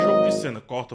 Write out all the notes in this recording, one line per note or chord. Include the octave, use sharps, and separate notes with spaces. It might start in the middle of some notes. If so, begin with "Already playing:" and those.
Already playing: G#1 G#2 F#3 D#4 D#5